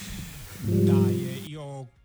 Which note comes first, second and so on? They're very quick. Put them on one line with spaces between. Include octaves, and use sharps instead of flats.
G#2 F3 G3